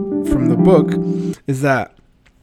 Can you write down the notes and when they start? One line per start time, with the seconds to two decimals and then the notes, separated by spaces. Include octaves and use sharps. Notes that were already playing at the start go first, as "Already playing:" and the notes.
Already playing: G3 A3 G4
0.12 D4
0.25 E4
0.31 D4
0.41 E3 E4
0.50 F3 F4
0.59 G3 G4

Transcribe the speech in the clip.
from the book is that